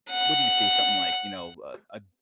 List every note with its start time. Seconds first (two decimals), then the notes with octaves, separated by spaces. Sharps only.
0.11 F#5